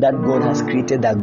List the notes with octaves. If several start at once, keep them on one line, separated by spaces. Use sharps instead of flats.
D#3
B3
D3
A#2